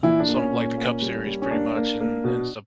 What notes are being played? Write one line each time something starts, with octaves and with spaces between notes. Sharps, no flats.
A#2 E3 E4
D4
A#3
C#4
A#2
A#3
G3
G3
C#4
A#3 D4
A#3
A#3
B2